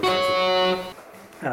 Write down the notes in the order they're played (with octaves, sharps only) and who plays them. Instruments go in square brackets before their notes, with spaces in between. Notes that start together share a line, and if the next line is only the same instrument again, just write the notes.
[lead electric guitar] F#4 C#5